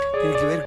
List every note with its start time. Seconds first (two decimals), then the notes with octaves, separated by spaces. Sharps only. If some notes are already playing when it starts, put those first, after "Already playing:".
Already playing: C#5
0.14 G#4 D5
0.35 D5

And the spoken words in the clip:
tiene que ver